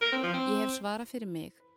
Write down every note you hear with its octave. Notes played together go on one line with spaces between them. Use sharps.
A#4
C4
F3
C4